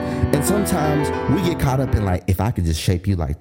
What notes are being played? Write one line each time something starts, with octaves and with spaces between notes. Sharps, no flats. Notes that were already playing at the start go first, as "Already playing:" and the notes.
Already playing: E2 G2 B2 D4
B2
E2
F4
E3 E4
E4
F2
G4
E3 A4
B4
F2
A4
C2
C2
C3